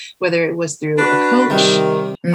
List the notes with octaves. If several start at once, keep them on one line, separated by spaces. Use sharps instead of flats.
D4 F#4 B4
C3 D#3 G3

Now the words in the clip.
whether it was through a coach Mm.